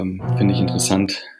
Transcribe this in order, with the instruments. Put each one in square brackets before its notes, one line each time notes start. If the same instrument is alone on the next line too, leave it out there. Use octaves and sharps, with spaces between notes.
[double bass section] B2 F3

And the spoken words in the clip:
ähm, finde ich interessant,